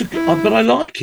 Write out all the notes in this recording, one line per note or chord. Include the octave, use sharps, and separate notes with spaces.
E4